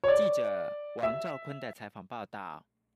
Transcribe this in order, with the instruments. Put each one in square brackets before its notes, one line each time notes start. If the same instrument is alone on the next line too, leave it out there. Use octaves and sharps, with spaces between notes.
[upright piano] C#5
D5
E5